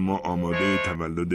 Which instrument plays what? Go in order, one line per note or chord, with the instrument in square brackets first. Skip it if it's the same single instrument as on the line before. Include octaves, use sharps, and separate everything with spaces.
[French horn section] C5
[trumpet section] G#3 A3 C#5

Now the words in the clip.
ما آماده تولد